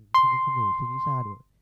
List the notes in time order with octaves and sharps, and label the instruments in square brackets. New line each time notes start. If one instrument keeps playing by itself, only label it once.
[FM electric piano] C6